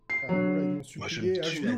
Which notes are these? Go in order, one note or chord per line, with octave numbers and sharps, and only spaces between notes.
C7
D3 F#3